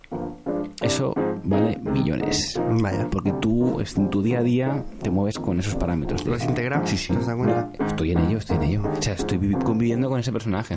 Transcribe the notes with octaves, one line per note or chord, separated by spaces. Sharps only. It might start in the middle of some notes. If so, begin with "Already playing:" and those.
G1 G2 F3 A#3
G2 F3 G#3 D4
C2 C3 G3 D4
G#2 F3 C4 D#4 G#4
A#2 G#3 C4 D#4 G#4
C3 D#3 G#3
D3 G#3 D#4
A#2 F3 A#3 D#4
G2 F3 A#3
D2 C3 G3
F2 D#3 A#3 F4
A#1 G#2 G3 C4
G#2 F3 A#3 F4 C5
A#2 G#3 D#4 G#4 D5
D2 C3 F3
F2 D#3 A#3 D#4
G1 F2 C3 G3 D4
D2 D3 F3
G#1 G2 D3
A#1 G#2 F3
C3 F3 A#3
A#1 A#2 G#3 D4 F4
G#2 D#3 G#3
G#2 D#3 G#3
G#1 G#2 D#3 A#3
D#2 D3 G#3 D#4 G4
G#2 F3 G#3
G1 F2 C3 F3 C4
D3 G3 C4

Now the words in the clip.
Eso vale millones. Vaya. Porque tú en tu día a día te mueves con esos parámetros. de- ¿Lo has integrado? Sí, sí. ¿Te has dado cuenta? No, estoy en ello, estoy en ello. O sea, estoy vivi- conviviendo con ese personaje.